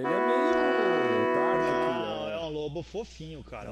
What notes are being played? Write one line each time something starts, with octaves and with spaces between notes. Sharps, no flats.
B3 E4 F#4